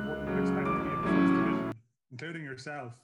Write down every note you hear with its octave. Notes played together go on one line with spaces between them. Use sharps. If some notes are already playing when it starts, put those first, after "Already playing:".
Already playing: C#2 F#6
C#3 F#3
A1 D6
A2 F#3 C#4 E4
A2